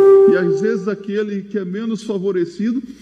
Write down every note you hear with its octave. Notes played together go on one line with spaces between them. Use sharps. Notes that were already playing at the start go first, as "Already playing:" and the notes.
Already playing: G4